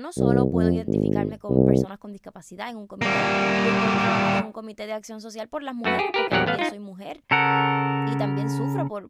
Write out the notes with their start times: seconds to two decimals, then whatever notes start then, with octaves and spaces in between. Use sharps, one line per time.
0.17 C2
0.52 F2
0.87 G#1
1.49 C2
3.02 G3 A#3
5.84 F#2 A3 F#4 B4
5.99 G4 G#4
6.14 G4 A#4 B4
6.32 A#1 E2 F#3 G4 A#4 F#5
6.46 A1 B3 F5
6.59 D#4 F4
7.31 C#3 A4 A#4 F#5